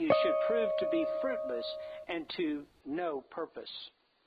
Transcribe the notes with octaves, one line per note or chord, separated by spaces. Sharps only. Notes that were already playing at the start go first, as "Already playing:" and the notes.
C#5 D#5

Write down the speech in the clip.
you should prove to be fruitless and to no purpose.